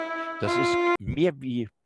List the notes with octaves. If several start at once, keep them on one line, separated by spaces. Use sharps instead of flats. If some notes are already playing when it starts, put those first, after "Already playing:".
Already playing: E4
F4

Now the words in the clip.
Das ist mehr wie,